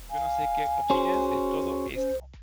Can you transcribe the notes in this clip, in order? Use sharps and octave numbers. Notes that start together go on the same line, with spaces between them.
F5 G#5
C#4 F#4 G#4 C5
C#4 C5